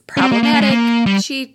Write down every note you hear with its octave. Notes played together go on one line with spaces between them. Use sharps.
C#4
C4
A#3
A#3
A#3
G#3
A#3
G3